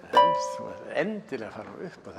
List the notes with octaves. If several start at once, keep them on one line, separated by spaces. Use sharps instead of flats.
C5 D5 B5